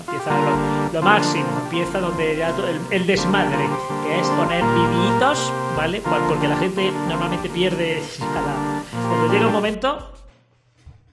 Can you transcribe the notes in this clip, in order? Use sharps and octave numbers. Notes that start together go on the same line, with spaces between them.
F4
G4
D3 G3 A#3 F4 A#4
D3 F3 A#3 C4 F4
D4
C4
D4
G4
D3 F3 A#3 C4 F4
C3 G3 A#3
D3 G3 A#3 C4 F4
D4 G4
F4 A#4
G4 C5
D3 G3 A#3
C4
D4
F4
G4
A#2 G3 A#3 F4 A#4
C5
A#4
G4 C5
C3 A#3
D3 F3 A#3 F4 A#4
D4 G4
D3 A#3 C4 F4
D4
G4
C4 F4
D4 G4
D3 A#3
D3 G3 A#3 F4 A#4
D4
A#2 F3 A#3
G4
F4 A#4
D4 G4
D4 G4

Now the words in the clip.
Empieza lo, máximo, empieza donde ya el, desmadre, que es poner viditos, ¿vale? Porque la gente normalmente pierde la... Cuando llega un momento,